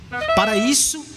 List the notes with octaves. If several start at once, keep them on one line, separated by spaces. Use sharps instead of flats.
B3
D#5
E5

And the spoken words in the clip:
Para isso